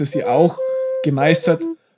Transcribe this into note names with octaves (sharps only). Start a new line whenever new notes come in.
C5
B4
C5
B4
C5
B4
E4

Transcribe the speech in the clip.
du sie auch gemeistert,